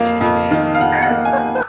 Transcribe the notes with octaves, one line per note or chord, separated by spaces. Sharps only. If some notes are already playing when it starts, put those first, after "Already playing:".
Already playing: F2 A#3 F5
F2
D#3
F5
F2 F#5
F#5
A#3
G#5